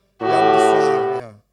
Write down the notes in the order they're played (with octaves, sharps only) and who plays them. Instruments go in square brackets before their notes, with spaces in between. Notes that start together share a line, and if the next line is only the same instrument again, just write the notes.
[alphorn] A2 [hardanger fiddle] F#4 G4